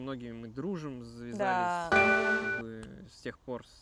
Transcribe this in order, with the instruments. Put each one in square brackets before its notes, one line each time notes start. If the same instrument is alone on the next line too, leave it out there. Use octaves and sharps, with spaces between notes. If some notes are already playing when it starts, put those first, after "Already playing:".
[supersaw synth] A3 [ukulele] G4 E5 [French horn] D5 [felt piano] F#6 D7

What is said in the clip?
многими мы дружим, завязались Да. как бы с тех пор